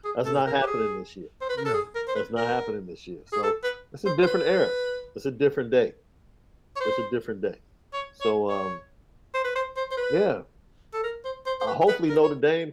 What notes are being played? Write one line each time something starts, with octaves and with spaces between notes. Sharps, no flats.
G#4
A4
A#4
G4
G#4
C5
B4
A#4
A4
G#4
A#4
C5
B4
A#4
G#4
A4
B4
C5
C5
B4
C#5
C5
C#5
C#5
C#5
C5
B4
C5
C5
C5
B4
A4
A#4
C5
C5
C5
B4
B4
A#4
C#5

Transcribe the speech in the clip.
That's not happening this year. No. That's not happening this year. So it's a different era. It's a different day. It's a different day. So um yeah. Uh, hopefully Notre Dame